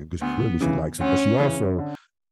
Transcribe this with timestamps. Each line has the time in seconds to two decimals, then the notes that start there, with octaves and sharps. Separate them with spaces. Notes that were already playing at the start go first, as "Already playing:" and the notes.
0.21 D2 B3
0.61 C#3 E3
1.00 D2 C#4
1.39 C#3 E3
1.79 D3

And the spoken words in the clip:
him," because clearly she likes him. But she also,